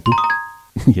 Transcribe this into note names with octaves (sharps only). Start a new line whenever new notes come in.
C6
A#5
D#6
A#5
G#6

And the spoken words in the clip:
tú. Y